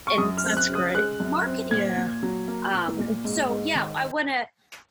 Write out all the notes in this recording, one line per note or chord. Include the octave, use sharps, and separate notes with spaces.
C#6
F#2 D#6
F6
C4
F#6
C#3
D#6
G#3 F#6
F#2
C4
A#2 G#6
A#2
F#3
A#3
A#2
A#2
G#2
G#2
D#3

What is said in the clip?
And that's great marketing. Yeah. Um, so yeah, I want to.